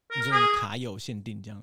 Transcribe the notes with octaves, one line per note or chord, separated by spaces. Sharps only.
A#4
A#4
G#4